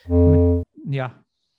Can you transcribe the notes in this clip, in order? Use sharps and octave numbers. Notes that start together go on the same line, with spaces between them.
F2